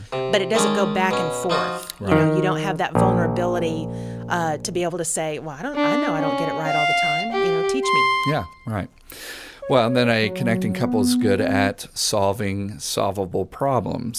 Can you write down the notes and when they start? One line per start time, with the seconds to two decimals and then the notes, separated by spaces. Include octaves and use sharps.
0.13 C3
0.55 D#3 G#3 C#4 D4
1.11 B2 C#4
1.50 F3 D#4 F4 F#4
2.12 D#3
2.95 A#1
5.75 D4
6.17 C#4
6.66 F5
7.32 G4
7.85 C6
9.62 C#5
10.23 F#3
10.82 B3
11.38 C4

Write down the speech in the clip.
but it doesn't go back and forth you know Mm-hmm. You don't have that vulnerability uh, to be able to say well i don't i know i don't get it right all the time you know teach me Yeah, right. Well, and then a connecting couple is good at solving solvable problems.